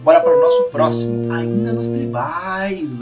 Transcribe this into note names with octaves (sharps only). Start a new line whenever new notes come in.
B4
A#2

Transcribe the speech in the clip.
Bora para o nosso próximo. Ainda nos tribais.